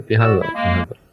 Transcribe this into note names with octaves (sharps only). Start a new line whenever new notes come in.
F#4 D5 E6
E4
G#3 A#3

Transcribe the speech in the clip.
tem razão, tem razão.